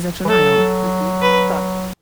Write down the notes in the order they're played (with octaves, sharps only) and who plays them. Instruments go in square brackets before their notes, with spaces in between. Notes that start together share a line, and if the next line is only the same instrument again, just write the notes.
[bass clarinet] E3
[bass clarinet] F#3 [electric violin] A4
[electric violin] B4